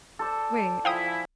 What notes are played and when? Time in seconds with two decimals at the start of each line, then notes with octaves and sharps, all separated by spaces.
0.19 A4 C5 D5
0.85 F3 E4 F5 G5 G#5 D#6